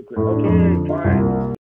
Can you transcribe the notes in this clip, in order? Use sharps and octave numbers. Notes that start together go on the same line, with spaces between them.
A2
D4
F2
D4
D3
F4
C2
A#3